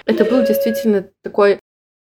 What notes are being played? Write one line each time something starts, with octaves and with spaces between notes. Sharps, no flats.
F4
D#5
A4
C#5